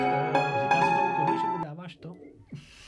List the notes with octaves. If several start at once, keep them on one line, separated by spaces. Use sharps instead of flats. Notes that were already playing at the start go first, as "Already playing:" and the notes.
Already playing: C#3 C4 F#5 G#5
C#4 G#5
G#5
C3 A5
E4 A5